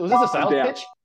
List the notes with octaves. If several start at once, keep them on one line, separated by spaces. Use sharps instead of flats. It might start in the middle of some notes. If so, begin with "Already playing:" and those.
F#5 B5 D6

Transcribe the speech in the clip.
Was this a sales pitch?